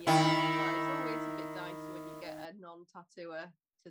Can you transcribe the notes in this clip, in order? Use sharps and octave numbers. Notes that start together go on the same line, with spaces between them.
D#3 E4